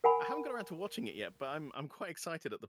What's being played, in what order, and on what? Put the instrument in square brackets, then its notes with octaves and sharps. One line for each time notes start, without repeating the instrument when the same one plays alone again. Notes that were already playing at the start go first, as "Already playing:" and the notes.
[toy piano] A#4 F#5 G#5 B5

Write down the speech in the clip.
I haven't got around to watching it yet, but I'm I'm quite excited at the